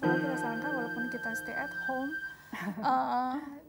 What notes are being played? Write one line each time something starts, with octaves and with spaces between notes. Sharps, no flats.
D#3 F3 G6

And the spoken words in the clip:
selalu kita sarankan walaupun kita stay at home uh,